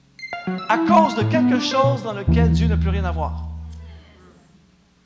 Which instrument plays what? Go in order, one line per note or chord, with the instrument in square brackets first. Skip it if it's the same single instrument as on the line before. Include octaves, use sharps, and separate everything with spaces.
[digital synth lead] C7
F5
F#3
E6
E4
G#3
F5
A2
B3
D4
C5
B2
[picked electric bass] D#2 E3 A#3